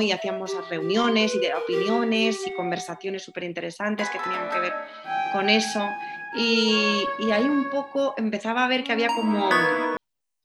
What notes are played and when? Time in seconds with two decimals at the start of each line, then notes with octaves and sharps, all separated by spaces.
0.17 E5
0.46 G4
0.80 G4
0.95 C6
1.19 B4
1.54 A#4
1.71 G4
2.21 G4
2.42 F#5
3.99 F#4 B4 G#5 C6
4.19 A4 B4
4.33 A3 D4
4.52 D#4 C#5 E6
5.06 G5 G#5
5.64 G#5
6.34 A#4
6.70 C#5
7.27 C#5
8.71 C#4
9.09 A#3 D#4 E4 A#5
9.51 B3 C#6 G#6